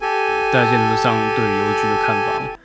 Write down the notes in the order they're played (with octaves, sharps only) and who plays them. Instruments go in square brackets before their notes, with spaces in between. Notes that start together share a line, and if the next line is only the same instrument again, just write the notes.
[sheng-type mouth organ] G4 A4 G#5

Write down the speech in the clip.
在建筑上对于邮局的看法。